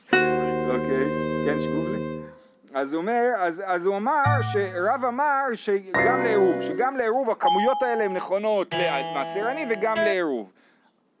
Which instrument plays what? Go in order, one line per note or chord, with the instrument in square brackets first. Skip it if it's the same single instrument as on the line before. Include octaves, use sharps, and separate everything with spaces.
[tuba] D#2 [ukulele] F#4 [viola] C5
[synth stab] A2 F#5 D6 A#6
[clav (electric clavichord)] C2 C3 F4 [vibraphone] C#4 F#4 [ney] B4 [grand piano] A#6 C7
[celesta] G#5 G7
[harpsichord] E3
E4